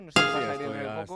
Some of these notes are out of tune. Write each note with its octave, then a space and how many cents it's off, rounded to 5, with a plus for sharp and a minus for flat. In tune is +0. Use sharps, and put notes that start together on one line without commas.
G#4 +0 F5 +0